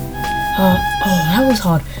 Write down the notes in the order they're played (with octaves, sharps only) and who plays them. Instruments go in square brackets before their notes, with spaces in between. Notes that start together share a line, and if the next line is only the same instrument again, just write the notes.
[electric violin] G#5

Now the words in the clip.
Uh, oh, that was hard.